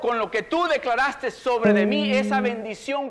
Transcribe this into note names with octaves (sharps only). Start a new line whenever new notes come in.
G#3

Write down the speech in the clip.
con lo que tú declaraste sobre de mí, esa bendición